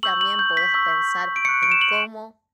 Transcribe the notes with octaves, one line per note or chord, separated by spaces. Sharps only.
C#6 E6 G6 F#7
F#7
G6
B6
C#6 E6 G6
D7
C#6 F#6 C#7
D7
E7
F#7